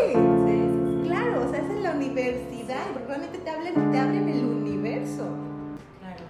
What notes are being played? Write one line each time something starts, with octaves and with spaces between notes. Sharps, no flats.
C#3 F3 A3 F4
D3 G#3 D4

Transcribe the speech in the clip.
Sí. Sí, sí, Claro, o sea, es en la universidad, porque realmente te, hablen, te abren el universo. Claro.